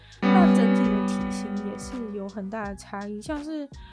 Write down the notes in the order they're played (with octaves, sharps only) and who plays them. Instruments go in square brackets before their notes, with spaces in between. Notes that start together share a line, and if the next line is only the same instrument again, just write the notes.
[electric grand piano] G3 B3 C#4